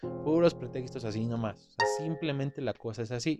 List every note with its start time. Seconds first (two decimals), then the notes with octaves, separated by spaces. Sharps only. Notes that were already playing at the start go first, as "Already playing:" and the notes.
0.03 E1 C4 F4
1.80 G#4 C5 F5 G#5 A#5 A6 A#6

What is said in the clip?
Puros pretextos así nomás. O sea, simplemente la cosa es así.